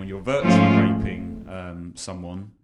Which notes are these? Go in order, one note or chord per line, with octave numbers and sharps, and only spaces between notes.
G#2 F3 A3 C#4 F4